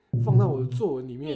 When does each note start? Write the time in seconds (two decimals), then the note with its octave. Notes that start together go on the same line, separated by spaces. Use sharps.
0.13 A#2
0.29 C#3
0.34 B2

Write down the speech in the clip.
放到我的作文里面。